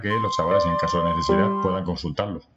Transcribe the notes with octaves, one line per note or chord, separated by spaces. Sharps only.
C6
D5
G3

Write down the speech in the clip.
que los chavales, en caso de necesidad, puedan consultarlos.